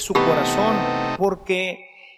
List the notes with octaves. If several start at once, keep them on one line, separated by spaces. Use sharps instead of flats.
C3 E3 A3 B3 D#4 G4 B5